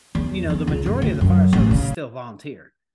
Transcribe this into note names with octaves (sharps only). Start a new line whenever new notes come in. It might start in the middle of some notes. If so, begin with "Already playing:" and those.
E2
E2
C#2
F#1
D2
F#2
A1
C#3